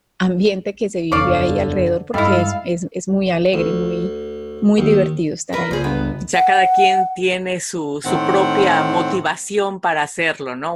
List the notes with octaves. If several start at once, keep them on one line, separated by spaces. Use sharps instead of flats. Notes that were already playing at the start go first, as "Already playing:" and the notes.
F#1 E2 D3 C#5 D5 F5
G2 G3 G#3 E4 A4 D#5 F5
D2
D#2
A#4 B4
C#2 A#2 G#4 C5
G1 B3
F#5
A2 D#3 C4 F#5